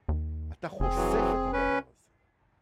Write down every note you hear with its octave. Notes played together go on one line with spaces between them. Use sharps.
D#2
F1 C4 G#4
E3 F#3
C#4 B4